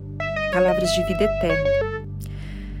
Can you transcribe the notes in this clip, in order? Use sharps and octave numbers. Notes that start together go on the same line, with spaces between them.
E5
D#5
C#5
D#5
E5
C#5
C#5
A4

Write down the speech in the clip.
Palavras de vida eterna.